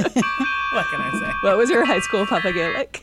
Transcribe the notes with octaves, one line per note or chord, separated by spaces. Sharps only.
C#6 D6 G6 G#6 D7 F#7
G6 D7 D#7 G7
C#6
E6 B6 D#7 F7 F#7
G#6 A6 B6 F7 G7
G#6 A#6 C7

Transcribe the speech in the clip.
What can I say? what was your high school Papa Ge like?